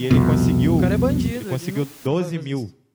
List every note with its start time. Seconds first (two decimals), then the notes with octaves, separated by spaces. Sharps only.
0.11 C2 F2 B2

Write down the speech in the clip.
e ele conseguiu. O cara é bandido, Ele ele conseguiu não- 12 não vai mil